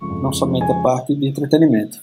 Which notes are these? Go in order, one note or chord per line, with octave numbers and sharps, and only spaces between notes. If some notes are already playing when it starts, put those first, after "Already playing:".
Already playing: C#3 F3 G#3 C#6
F2
C#3
F3
G#3 G#5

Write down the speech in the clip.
Não somente a parte de entretenimento.